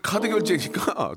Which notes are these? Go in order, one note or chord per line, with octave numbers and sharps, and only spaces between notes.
A3 A#3 C4 D#4